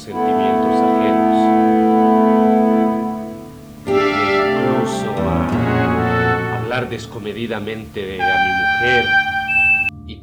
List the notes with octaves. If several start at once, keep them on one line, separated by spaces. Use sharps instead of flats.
A3 B3 E4
D4 G4 D5 E5 F5
C3 A3
G3 G4
E2 C#4
F2 A#2 C#4 F#4 G#4
F#4 A4
G5
E7